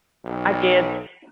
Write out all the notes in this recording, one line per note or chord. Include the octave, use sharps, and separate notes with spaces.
B1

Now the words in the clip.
aquests